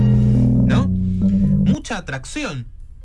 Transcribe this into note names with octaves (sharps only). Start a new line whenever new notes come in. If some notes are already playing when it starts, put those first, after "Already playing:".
Already playing: B2 G#3
B1
B3
F#3
F#2
G1
G3
D3